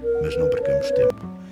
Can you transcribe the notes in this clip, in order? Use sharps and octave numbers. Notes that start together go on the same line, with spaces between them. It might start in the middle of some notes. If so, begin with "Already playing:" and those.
A#4
B4
B4
C#5
C#5
B4